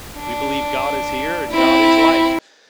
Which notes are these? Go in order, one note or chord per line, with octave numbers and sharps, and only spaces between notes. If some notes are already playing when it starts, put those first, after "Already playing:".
D4
C4 E4